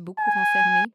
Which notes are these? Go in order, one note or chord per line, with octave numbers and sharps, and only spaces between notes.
G#5